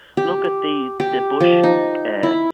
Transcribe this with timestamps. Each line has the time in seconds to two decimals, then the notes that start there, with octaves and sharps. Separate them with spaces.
0.17 G4
1.00 G4
1.40 F3
1.63 D#4
2.23 E4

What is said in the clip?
Look at the the Bush, uh,